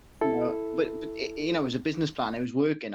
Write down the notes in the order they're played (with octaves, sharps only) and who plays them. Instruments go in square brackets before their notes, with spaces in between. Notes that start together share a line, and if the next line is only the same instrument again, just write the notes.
[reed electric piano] E4 A4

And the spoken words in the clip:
you know, but but it, you know, it was a business plan. It was working.